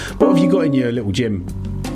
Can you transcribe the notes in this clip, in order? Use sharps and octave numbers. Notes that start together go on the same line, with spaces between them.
C4 D4 C#5